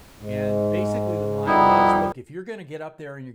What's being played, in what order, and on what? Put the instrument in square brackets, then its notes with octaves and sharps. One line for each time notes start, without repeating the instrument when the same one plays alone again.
[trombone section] G#2
[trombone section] F2 G3 [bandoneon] B3 D#4 E4